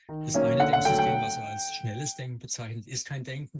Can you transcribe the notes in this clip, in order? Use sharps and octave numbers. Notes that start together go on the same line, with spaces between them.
D#3
F#3 A#3 C#4
D3 F#5
F#5
F#3 A3 G5
G5